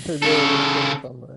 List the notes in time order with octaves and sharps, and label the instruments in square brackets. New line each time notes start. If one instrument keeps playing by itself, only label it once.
[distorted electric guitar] C#3 A4